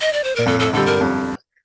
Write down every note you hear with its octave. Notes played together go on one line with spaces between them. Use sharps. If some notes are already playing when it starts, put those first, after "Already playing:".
D#5
D5
C5
A#4
F2 A4
A4
D3 G3 A4
A#4
F2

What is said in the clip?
é,